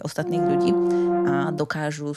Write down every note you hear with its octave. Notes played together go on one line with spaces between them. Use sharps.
F#3 F4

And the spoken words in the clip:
ostatných ľudí a dokážu